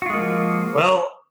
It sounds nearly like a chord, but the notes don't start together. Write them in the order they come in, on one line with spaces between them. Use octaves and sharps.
F#4 F4 G#3 A#3 F3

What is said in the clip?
well,